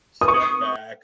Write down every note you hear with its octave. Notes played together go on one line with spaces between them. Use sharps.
D#6
C#6